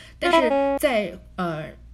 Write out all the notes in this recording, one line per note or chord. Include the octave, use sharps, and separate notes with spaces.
F4
E4
D#4
C#4